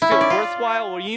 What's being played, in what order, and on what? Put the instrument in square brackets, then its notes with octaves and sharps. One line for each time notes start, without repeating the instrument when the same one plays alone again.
[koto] E4
C#4
D5
F4